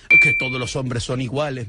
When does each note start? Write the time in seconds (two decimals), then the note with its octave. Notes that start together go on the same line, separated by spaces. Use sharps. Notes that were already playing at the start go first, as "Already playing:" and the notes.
0.11 D7